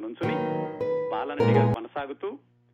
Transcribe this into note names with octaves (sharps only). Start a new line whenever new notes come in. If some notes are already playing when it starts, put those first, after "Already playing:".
D#3 F#3 A#3 D#4 B4
B4
A#2 G#3 B3 E4 A#4
G#4